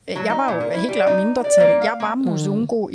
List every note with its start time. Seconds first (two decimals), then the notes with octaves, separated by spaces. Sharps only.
0.15 F#3
0.30 D#4
0.48 A#2
0.61 A#3
0.74 E4
0.89 G3
1.07 D#4
1.44 D5
1.60 A#3
1.82 F5
2.00 A#3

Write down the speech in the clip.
Jeg var jo helt klart mindretal. Jeg var musungo mm.